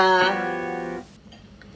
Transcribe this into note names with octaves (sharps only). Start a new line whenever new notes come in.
F3 B3 F#4 G4 C#5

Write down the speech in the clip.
は